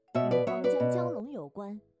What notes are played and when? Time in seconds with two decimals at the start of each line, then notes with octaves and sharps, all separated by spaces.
0.15 B2 C#5 E5
0.31 B4 D5
0.47 F#3 C#5 E5
0.64 B4 D5
0.80 B2